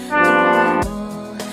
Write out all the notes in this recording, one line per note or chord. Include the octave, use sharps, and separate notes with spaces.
G2 F3 D4